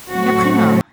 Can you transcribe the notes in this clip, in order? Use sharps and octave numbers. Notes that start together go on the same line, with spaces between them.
A2 F#3 A3 C4 F#4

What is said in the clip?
Ja, prima.